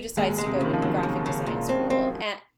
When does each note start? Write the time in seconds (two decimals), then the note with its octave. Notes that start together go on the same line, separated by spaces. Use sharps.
0.17 D#2 G#3
0.38 G#3
0.46 C3
0.55 C#3
0.61 D#2 D#3
0.73 F3
0.82 D#2 F#3
1.03 D#2
1.26 C#3
1.46 A#2
1.69 C4
1.90 C4